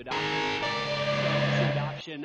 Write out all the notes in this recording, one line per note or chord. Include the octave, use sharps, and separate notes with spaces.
G#4 A#4
C#2 D5